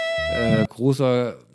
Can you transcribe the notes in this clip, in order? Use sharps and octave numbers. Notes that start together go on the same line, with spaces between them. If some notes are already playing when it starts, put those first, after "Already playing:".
Already playing: E5
D#2
C#3 E3 G#3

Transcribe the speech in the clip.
äh, großer